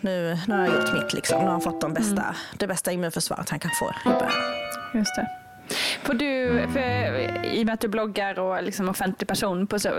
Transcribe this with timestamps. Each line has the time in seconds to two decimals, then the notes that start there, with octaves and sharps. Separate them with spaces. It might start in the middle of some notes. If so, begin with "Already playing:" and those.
0.50 F#4 G5
0.67 A2 C5 D#5 F6
0.94 D5
1.29 E4 B4 E5 G5
3.68 A#5
4.06 B3 C4 E4
4.28 D5 F5 D#6 F#6 C#7
5.06 F#5
6.45 E2 B3
6.86 G#2
7.16 F4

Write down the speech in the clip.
Nu, nu har jag gjort mitt. Liksom. Nu har han fått de bästa, mm. det bästa immunförsvaret han kan få i början. Just det. Får du, för, I och med att du bloggar och liksom offentlig person, på så,